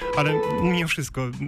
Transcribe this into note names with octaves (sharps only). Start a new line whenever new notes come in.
B4
A4
B4